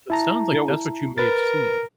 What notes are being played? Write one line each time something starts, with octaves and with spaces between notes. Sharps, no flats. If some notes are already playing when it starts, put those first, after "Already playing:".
E4 A5 A#5
A#4 B4 A6